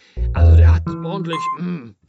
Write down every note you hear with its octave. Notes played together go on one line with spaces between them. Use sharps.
A#1
E2
E3
C6